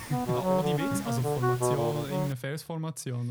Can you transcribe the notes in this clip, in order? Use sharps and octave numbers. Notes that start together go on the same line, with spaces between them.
B3
B2
F#3
D3
C#4
A#3
D3
F#4
B2
A#2
A#2
F#3